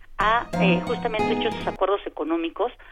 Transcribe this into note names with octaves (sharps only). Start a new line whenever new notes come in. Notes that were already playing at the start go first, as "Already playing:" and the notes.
D#5
F3 B3 D#4 F5
F#5
A#2 G#3 B3 D#4 G#4
A#4
G#4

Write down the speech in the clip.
ha eh, justamente hecho esos acuerdos económicos